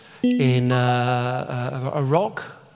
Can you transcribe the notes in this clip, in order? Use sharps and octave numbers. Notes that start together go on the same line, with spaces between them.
B3
C#6
F#5
F#5